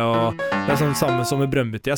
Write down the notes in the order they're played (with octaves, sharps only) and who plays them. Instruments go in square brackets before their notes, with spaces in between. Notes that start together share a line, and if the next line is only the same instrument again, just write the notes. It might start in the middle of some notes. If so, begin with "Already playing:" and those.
[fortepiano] E3
C#5
G2
D#2
F4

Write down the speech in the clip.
Og det er sånn samme som i Brøndby-tida.